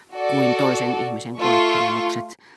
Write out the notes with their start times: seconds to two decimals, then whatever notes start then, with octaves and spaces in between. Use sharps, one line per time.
0.14 F#4 A4 D5
1.39 A3 F4 C#6